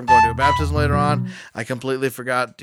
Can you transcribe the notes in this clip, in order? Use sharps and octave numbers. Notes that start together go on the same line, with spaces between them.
E2 A5
B2
E2 B5
E2
B2
F#3
B2